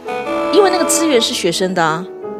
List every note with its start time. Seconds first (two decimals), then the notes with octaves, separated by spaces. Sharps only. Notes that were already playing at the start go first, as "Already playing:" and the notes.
0.08 B3
0.26 D4 E4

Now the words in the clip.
因为那个资源是学生的啊。